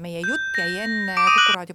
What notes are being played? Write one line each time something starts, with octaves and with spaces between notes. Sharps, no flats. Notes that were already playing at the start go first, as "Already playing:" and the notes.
G6
A#6
D6 D7
D#6 D#7
F#6 F#7